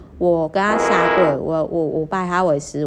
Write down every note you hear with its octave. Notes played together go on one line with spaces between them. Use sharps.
F2 B2 G#3 E4 A#4